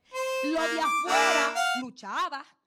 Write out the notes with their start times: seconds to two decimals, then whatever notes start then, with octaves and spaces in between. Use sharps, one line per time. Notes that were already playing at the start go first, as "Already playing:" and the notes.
0.14 C5
0.57 A#3
0.83 D6
1.08 A#3 D4 E4
1.55 F5 F#5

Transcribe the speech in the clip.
Lo de afuera luchaba,